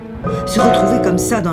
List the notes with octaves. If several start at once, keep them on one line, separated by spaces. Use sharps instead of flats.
B2 E3 F#3 A4 C#5
B1 F4 F#4 C5 E5 F#5 D#6 C#7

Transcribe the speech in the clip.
Se retrouver comme ça dans